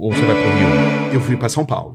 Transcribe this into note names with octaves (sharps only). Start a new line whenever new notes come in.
D3 A3 C#4 D4 B4